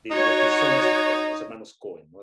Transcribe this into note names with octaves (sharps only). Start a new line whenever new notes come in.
D#4 F#4 C#5